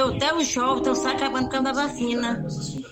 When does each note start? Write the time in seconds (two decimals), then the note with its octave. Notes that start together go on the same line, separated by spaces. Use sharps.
0.06 E4 G#4
0.61 E4
0.66 D#4 G4
0.81 D#4 G4
0.95 C#4 E4
1.55 B3 D#4
2.16 A#3 C#4
2.25 G3
2.35 D#3
2.45 C#3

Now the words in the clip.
até os jovens estão se acabando por causa da vacina.